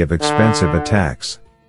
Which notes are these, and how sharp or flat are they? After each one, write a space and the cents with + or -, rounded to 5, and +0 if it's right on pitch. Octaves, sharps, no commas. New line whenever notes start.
D3 +20